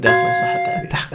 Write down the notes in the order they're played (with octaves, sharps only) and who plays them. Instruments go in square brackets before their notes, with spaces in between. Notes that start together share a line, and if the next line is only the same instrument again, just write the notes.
[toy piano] F#4 [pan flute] F5 [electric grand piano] G#6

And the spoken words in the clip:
داخلي إن صح التعبير؟ التح...